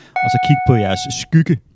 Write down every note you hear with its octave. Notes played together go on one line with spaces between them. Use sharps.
F#5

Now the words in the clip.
og så kig på jeres skygge,